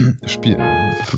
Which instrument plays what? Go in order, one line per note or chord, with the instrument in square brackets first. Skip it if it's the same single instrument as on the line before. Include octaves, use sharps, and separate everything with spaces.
[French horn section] A#2 G#3
[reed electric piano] F4 G#4 A4 [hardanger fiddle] G#5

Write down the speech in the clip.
spiel,